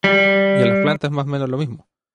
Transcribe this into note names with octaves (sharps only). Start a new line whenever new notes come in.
G3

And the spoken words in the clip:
Y en las plantas más o menos lo mismo.